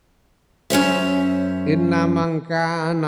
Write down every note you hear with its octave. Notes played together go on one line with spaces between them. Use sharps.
F#2 C#4 C5 E5